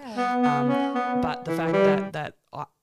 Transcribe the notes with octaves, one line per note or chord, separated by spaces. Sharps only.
B3
B3
C#4
B3
E3
E3
G3